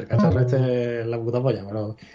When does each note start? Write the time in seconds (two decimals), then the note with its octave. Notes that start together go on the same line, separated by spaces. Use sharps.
0.13 A#2
0.19 G#3
0.24 E3
0.30 F#2
0.36 B2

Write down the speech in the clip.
El cacharro este es la puta polla, pero